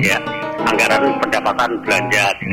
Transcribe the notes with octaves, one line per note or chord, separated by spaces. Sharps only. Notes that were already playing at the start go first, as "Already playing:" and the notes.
Already playing: D#3
D4
D4
D#4
G#2 E3 G3 A#3 E4
D4
C#4
C4
B2 G#3 B3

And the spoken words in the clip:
Ya anggaran pendapatan belanja hmm.